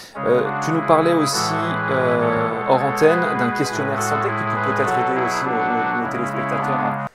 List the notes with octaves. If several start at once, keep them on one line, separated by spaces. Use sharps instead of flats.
C#3 G#3 C#4
D4 F#4
E4 G#4
A2 E3 G#3 F#4 A4
G#4 B4
A4 C#5
B2 G#3 A4 C#5
A4 C#5
G#4 B4
A2 G#3
F#4 A4
E4 G#4
G#4 B4
B2 F#3 F#4 A4
E4 G#4
D4 F#4
C#3 G#3 C#4 E4
C#4 E4
B3 D4